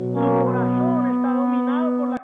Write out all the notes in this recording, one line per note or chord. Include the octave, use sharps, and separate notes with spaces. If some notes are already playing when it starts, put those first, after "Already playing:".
Already playing: B2 F#3
A#3 C#4
B3